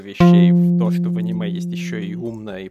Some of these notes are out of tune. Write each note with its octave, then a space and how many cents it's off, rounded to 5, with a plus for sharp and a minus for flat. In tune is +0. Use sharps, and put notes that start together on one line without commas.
F3 +0